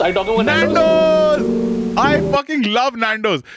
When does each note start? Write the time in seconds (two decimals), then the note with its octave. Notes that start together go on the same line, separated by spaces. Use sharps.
0.05 C#7
0.46 G#2 F4 D5 D#7
0.70 C4 D#4 G#4 C5 D#5
0.86 F#3
1.36 F#3 G3 A3 A#3
2.03 E2 C#3 G3 G#3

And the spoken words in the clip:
Are you talking about Nando's? Nando's? I fucking love Nando's.